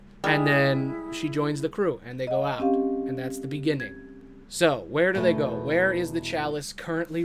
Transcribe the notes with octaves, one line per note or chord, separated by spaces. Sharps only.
G3 G#3 E4
D#5 F#5
C4 C#4 G4 F5
G#6
E2 B2 A3